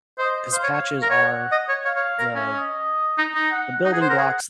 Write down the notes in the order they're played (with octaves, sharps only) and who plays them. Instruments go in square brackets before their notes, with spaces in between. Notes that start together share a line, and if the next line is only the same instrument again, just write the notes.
[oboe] C5 [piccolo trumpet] D#5
[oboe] C5 [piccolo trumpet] F5
[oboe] C#5
C#5
A#4
C#5
[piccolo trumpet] F#5
[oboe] D#5
C#5
[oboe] C#5 [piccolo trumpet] F5
[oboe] C#5
A#4
C#4
[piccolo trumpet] D#5
[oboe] D#4
D#4
[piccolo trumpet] F#5
[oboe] D#4 [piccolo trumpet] F#5
[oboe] G#4
C5
A#4
G#4